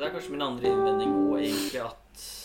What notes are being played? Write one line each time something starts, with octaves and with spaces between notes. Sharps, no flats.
F#4
G4
D4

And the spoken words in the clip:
Det er kanskje min andre innvending òg, egentlig, at